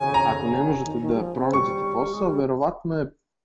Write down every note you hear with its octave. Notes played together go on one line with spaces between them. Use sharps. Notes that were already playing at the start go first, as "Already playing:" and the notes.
Already playing: C#3 G#5
A#5
D#3
D#3
G3
F3
C4
G3 C#6
G#3
G3